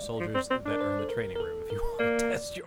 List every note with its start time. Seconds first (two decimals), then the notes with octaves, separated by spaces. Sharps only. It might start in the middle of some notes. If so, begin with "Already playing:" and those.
Already playing: D5
0.20 F3
0.35 C4
0.50 C4
0.66 D4
0.71 A#4
0.81 C5
0.99 A4
1.09 A#4
1.36 A#4
1.40 A4
1.70 A#4
1.99 A#3 D5